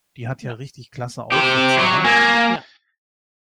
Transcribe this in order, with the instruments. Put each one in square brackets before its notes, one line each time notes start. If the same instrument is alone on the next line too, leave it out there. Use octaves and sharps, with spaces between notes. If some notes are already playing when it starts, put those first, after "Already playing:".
[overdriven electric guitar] G4 C5
F#3
[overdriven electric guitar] A#3 [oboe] G#5